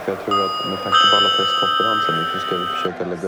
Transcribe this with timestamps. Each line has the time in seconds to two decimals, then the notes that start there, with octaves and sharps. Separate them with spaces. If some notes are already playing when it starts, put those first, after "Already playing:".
0.31 D#6
0.92 D#6 E6 G6 F#7 G7